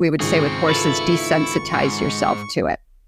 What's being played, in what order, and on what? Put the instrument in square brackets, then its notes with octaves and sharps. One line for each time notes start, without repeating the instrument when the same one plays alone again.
[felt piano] G#1 C#2 [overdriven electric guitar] C4 G#4 [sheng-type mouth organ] C#6
[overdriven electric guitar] E4 [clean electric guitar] F4 A4 B4
[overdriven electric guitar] G#2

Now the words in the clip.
we would say with horses, desensitize yourself to it.